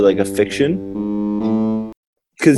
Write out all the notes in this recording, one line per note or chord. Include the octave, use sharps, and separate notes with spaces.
G2
G2
G#2
A2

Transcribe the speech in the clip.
like a fiction. Because